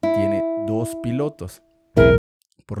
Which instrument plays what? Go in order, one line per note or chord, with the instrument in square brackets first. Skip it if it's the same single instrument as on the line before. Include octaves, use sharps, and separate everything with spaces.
[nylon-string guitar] E4
[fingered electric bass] B1 E2 A2 [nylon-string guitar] C4 E4 G#4 [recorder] A#4